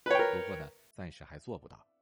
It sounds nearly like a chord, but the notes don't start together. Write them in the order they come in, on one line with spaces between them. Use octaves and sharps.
B4 C#5 G5 A#4